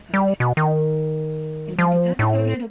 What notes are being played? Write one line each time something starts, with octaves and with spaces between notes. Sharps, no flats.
G3
B2
D#3
F3
A2